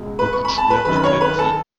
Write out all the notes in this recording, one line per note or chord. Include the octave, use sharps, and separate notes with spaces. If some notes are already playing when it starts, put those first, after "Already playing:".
Already playing: C#2 B2 G#3
B4 B5
C#6
B5
A5
B4 B5
F#2 D#3 F#3 B4 B5
B5
C#5 C#6
B4 B5
A4 A5